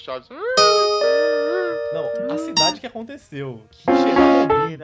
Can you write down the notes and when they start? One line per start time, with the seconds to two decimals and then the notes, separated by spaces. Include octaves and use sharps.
0.57 G#4 D#5
1.01 A#4 D5
2.57 A#5
3.88 C4 C#4 F4
4.16 C#4 F4 D#5
4.50 A4